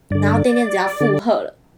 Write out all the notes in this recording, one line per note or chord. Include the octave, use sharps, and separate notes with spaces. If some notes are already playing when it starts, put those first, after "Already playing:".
G2 D3 D5
D3